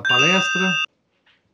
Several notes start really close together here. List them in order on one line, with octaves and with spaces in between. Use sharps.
G6 F7 D#6 E7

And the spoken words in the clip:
palestra.